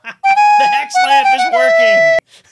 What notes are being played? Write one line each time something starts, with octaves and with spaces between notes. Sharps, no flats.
G5
G#5
F#5
G#5
G5
F#5
F5
E5